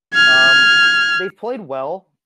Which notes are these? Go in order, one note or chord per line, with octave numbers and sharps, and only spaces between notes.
F6 G#6